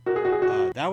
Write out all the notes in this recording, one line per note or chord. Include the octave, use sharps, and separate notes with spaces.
F#4 A#4
G#4
F#4
G#4
F#4